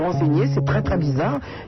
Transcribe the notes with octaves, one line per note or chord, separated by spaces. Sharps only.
C#3
C#3
C3
C#3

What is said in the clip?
renseigné, c'est très très bizarre.